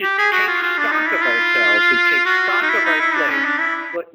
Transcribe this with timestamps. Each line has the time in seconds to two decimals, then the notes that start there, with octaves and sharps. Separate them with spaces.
0.03 G4
0.18 G#4
0.33 F#4
0.47 F4
0.62 F4
0.78 D4
0.92 D#4
1.07 E4
1.22 F4
2.26 F#4
2.48 F4
2.63 D#4
2.70 E4
2.85 D#4
3.00 E4
3.14 D4
3.30 C#4
3.45 D4
3.59 E4